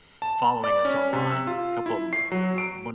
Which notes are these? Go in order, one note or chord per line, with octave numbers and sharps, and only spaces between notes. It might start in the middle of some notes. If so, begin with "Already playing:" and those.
A5
D5
C#4
C3
E6
F4
E4
C7
F#3
D7